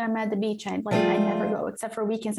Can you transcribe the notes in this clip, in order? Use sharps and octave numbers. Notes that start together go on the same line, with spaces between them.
F3 G3 A3 B3 F4 G#4